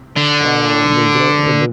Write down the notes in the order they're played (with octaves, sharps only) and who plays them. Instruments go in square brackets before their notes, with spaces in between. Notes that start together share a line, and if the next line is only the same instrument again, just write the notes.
[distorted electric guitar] D3